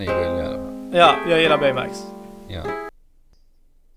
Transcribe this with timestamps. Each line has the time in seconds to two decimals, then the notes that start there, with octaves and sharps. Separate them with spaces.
0.07 G#3 C4
1.03 A3 G#4 E5 G5
1.45 G3 F4
2.65 E4 G#4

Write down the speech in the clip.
är ju gullig i alla fall Ja, jag gillar Baymax. Ja